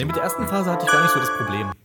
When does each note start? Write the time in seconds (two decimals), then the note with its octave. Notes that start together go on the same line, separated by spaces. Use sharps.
0.09 E3 E4
0.68 D3 F3
0.87 D6 F#6 G#6
1.21 C#5
1.47 G#5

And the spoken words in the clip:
Ja, mit der ersten ja. Phase hatte ich gar nicht so das Problem.